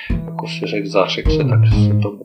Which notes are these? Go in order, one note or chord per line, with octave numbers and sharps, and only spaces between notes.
E3
D#3
A2
G#2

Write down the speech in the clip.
jako si řekl, zařek se, tak se tomu